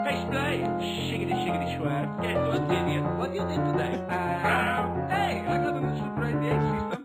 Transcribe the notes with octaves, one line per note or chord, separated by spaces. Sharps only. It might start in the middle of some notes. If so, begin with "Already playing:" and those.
Already playing: G#3 F5
F2
F1
F3
G#3 F5
F2
F1
F3
G#3 F#5
F2 F5
F1
D3
G#3
F2
F1 D5
D3 F#4
F2 F#4
D3
F2
F#3
F2
D3 F4
F2 F#4
F#3
F2
C#3
F2 G#4
F#5
G#3
F5
F2 G#4
C#3 F#4
F2 F4
G#3
D2 F4
D3
D2 F#4
G#3
D2
D3
D2 A4
G#3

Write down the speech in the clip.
Hey, Splay! Shiggity, shiggity, swag. Guess what, idiot? What you did today? Uh, hey, I got a new Super 88 system.